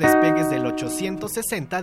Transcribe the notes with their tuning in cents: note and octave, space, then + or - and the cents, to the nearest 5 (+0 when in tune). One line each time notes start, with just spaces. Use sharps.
D#4 +0 F#4 +20